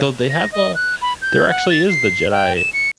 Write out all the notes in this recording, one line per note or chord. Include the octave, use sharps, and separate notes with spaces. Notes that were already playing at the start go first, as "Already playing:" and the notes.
A#6
D#5
F#6
B5
G6
F#5
A6
C7
G5
E7
C#7